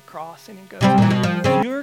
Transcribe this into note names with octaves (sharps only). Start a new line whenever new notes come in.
C3 G3 C4
A#2 E3
B2
F3
C#3 C4